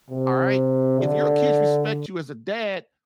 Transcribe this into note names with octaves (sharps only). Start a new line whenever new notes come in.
C3
D3